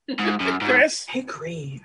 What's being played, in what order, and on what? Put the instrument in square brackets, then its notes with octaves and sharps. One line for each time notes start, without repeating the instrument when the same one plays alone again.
[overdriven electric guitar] G#2
F#2
G#2